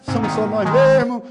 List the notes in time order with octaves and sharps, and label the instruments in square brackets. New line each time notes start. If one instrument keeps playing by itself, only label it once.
[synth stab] G#2 C3
A#2 D#3
D#3 G#3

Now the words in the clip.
Somos só nós mesmos.